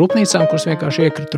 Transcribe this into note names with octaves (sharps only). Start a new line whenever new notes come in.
D#4 C#5
G#3
D#5
D#4
F3
D#4
A#4
D#4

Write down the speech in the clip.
rūpnīcām, kuras vienkārši iekrita